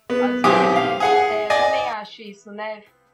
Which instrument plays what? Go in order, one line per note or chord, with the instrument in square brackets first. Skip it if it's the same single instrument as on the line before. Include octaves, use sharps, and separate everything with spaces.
[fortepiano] B3
B1 C4 G4 G#5 D6 D#6
F5
G#4 F#5 G#5
D5 D#5 G#5